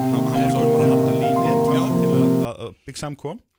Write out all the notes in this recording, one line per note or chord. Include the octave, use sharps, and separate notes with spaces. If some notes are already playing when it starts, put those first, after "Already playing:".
Already playing: C3 G5
D#3 A#3
C3 F5
D#3 A#3
C3 D#5
D#3 A#3
C3 F5
C6
D#3 A#3 A#5
C3 C6
F3 A#3
C3